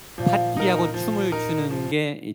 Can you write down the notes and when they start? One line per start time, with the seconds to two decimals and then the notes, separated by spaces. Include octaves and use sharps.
0.18 A#2 F3
0.57 D#4 A#4
0.94 F3
1.32 D#4 A#4
1.71 F3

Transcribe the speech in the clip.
파티하고 춤을 추는 게